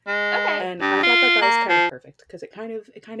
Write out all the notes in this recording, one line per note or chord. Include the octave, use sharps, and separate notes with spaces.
G#3
G2
F4
A#3
F3